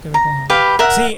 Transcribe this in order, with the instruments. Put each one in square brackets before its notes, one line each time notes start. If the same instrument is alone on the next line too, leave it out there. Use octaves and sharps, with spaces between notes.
[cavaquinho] A#5
G4 B4 F5 B5
A#4 E5 F#5